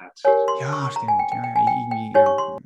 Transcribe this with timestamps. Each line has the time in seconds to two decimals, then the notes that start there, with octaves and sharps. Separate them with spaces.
0.25 G4 A#4 C#5 G#5
0.48 C6
0.73 C#6
0.84 C#6
0.96 A#5
1.08 G#5
1.19 G5
1.32 G5
1.44 G5
1.56 G#5
1.67 G5
1.91 G5
2.14 D#4 G4 C#5 G#5
2.26 C#6
2.38 C6